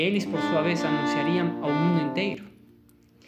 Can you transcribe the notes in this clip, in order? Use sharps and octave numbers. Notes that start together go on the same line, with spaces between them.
F2
G2
G#2 D4
A#2 D4
C3 D4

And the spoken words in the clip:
eles por sua vez anunciariam ao mundo inteiro.